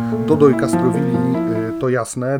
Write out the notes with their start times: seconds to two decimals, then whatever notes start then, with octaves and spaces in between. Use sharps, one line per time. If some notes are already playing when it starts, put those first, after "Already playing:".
Already playing: A#2
0.12 A3
0.32 A#2
0.53 E4
0.73 F3
0.94 A#3
1.14 F3
1.34 E4
1.55 E4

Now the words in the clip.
Dodo i Castrovilli y, to jasne.